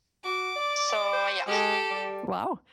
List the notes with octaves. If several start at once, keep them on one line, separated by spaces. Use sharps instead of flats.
F#4 D6
D5
C5
G#3 G4 A4
G3